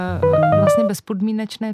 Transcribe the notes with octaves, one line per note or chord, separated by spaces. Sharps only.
F#2
D#3 B4
D#5
D#3 F5
G#2 D#5
D5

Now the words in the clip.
vlastně bezpodmínečné